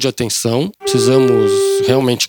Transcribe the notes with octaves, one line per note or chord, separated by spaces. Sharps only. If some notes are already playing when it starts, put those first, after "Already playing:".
G4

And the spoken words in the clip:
de atenção. Precisamos realmente